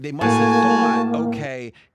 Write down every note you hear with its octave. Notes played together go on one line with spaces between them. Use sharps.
A2 A#3 F#4 G#5 A5